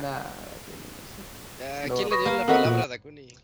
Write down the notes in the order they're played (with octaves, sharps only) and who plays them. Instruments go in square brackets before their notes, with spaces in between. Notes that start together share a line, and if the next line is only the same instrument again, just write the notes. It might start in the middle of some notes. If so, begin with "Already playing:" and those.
[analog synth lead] B4 [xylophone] C#6 D#6 A#6
[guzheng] A#3 A#4
[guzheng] B3 F#4 B5 [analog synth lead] C4 [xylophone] A4 A#4 D#5
[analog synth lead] A#2